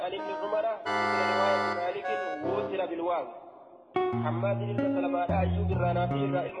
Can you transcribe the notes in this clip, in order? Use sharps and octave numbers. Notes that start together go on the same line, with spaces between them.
D#4
G#2 G4 A4 F5 B5 F#6
C#5 F#5
G2 C3
F#4
A#2
C#4
F2
B1
C#3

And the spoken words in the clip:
عن ابن عمر مثل رواية مالك وتر بالواو. حماد بن سلمة على أيوب الرانافي الرائم